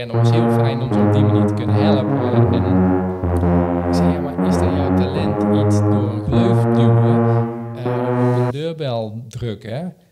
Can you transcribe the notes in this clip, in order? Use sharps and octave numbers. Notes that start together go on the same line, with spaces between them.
A#2
G#2
G#2
C#3
B2
A#2
F#2
F2
F2
F#2
F2
F#2
G#2
A#2
B2